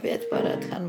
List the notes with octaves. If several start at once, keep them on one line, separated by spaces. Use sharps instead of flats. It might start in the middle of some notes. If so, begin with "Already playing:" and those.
A#4
C3 D#3 G3 A#3 A4